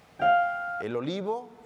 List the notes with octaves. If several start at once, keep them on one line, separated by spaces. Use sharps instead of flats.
F5 G5